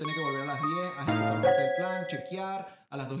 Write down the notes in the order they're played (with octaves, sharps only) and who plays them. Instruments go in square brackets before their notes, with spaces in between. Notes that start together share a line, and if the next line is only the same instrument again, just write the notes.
[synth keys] C#6 A#6
[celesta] D#6
[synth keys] A2 D#4 F5
[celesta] C5 C#5 F#5 [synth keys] G#6 B6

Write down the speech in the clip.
tenía que volver a las 10 a ejecutar parte del plan, chequear, a las 2